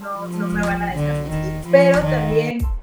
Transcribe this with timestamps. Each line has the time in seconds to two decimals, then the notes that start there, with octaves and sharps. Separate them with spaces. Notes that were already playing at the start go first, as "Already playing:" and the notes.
0.18 F3
0.93 D3
1.30 D#3
1.67 F3
2.05 D#3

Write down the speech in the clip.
no, no me van a dejar mentir, pero también